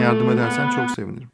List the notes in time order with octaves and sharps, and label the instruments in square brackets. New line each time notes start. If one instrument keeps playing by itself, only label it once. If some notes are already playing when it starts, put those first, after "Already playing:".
Already playing: [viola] A3
B3